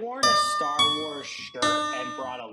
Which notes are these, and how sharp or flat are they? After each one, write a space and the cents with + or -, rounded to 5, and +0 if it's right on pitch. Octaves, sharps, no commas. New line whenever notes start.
D5 +35
C#6 +25
D4 +40